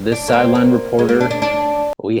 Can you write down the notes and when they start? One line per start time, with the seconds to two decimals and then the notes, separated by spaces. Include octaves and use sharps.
0.12 D4
0.28 A#3
0.33 C4
0.55 A#3
0.99 G#3
1.09 A#3
1.21 D4
1.31 D4
1.42 D4